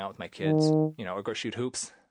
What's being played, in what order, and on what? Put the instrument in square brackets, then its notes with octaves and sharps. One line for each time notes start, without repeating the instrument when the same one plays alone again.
[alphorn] D#3